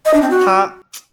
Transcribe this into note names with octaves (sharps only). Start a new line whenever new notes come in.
D#5
D4
C4
F#4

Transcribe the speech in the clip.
他